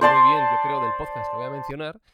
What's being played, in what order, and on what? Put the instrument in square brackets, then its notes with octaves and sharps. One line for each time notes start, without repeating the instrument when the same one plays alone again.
[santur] C5 D5 A5 C6